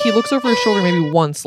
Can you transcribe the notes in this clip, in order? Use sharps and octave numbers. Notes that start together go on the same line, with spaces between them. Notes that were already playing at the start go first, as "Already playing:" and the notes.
Already playing: D5
B4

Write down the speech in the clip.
he looks over his shoulder maybe once,